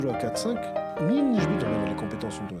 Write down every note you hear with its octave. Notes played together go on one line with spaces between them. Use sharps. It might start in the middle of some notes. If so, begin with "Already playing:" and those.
Already playing: G2 D#3 G3
G5
D5 F5
C5 D#5
D5 F5
D#5 G5
A#4 D5
D#4 G4
D#2 D#3 G3 D4 F4
C4 D#4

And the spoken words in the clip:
4 5 منين نجبدهم انا لي كومبيتونس 1 2